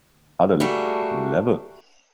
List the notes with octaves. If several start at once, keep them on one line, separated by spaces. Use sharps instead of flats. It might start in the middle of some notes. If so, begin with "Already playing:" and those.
G3 A3 A#3 D4 F#4 G#4